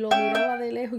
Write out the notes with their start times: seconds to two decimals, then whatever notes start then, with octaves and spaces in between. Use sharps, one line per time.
0.11 C#4 E5 G5
0.35 E5 G5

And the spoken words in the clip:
lo miraba de lejos